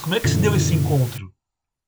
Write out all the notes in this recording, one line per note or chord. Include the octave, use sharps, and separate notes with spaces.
F#2 A#2 D3 E3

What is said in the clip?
Como é que se deu esse encontro?